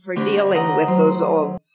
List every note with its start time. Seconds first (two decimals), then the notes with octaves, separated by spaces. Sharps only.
0.16 D3 A3 C4 D4 G4 B4
0.55 D#2 D#5 F#5 A#5
0.88 F#3 C5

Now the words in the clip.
for dealing with those old,